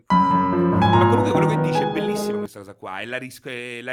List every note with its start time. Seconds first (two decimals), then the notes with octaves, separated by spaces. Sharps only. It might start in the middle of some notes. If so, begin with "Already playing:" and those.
0.10 F#2 B5
0.31 F#2
0.53 F3
0.72 G#2
0.82 G#5
0.93 A#2 A#5
1.14 B3
1.35 D#3
1.56 B3
1.75 G#3 G#5
1.96 G#3
2.17 G#3